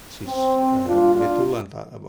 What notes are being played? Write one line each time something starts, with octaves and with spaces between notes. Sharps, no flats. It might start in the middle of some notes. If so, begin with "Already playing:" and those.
C4
A#2 G3 D4 F4
D4 F4